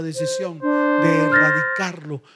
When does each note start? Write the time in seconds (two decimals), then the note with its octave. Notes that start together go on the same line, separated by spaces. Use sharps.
0.16 C5
0.63 D4 C5
1.32 F6 A6 A#6